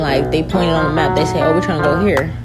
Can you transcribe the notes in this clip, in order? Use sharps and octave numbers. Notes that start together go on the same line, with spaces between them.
B1
A#2
F3
F#3
D4
F3